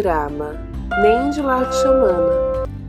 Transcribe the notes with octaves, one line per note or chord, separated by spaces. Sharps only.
F5
C4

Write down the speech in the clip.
Rama, nem de Lakshmana.